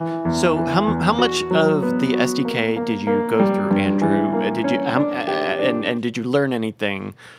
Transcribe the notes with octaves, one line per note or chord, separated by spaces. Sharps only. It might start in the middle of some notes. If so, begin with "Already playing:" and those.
Already playing: E3
E2
E3
E2
F#4
F#3
B3
F#4
A#3
A#3
A#3
G3
G2
E3
A#3
C#4
D4
G4
D4